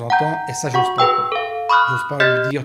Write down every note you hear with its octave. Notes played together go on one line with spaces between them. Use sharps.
F#5 G5 A#5 G6
F#4 F#5 C#6
G#4 B4 G5 E6
A4 F5
B5 C#6 D#6 F6 F#6
G4 D#5 F6 G6 A6 B6